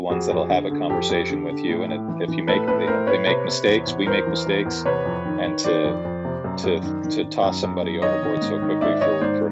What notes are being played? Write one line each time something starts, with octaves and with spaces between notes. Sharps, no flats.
F2 F#4 G#4
F2
D3
D3
F2 G4 A4
F2
D3
D3
A2
A2
E3
E3
A2 A4 B4
A2 A4 B4
A2 A#4 C5
A2 B4 C#5
C3 B4 C#5
C3
E2
E2
E2 A#4 C5
E3
E3
E2
C3 B4 C#5
F2
D#3
D#3
D#3 C5 D5
F2
F2
C3
F#2
F#2
D#3
D#3
D#3
F#2
F#2
F#2
D#3 C#5 D#5
D#3
G#2
D#3
G#2 D5 E5
D#3 C#5 D#5
G#2 C5 D5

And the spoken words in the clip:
ones that'll have a conversation with you. And it, if you make you know they make mistakes, we make mistakes, and to to to toss somebody overboard so quickly for for a